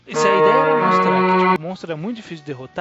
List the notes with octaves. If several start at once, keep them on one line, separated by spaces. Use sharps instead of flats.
D#3
F#3